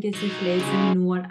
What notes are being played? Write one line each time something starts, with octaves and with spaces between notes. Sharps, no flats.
F#3 D#4
C#3 G#3